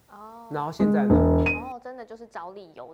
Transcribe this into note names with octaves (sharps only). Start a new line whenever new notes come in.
G#3
E1
D#7